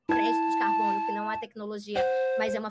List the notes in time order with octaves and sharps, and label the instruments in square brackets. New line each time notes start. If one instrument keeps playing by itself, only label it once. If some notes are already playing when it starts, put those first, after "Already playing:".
[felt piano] E4 G#6 [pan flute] A5
[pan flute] C5 [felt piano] F#5